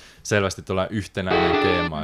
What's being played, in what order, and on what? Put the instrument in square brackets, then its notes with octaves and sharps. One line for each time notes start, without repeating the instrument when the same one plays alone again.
[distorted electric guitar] E4 F#4 [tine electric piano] G#4 A4 G5
[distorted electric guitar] D4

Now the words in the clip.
selvästi tuollainen yhtenäinen teema, mm-hmm.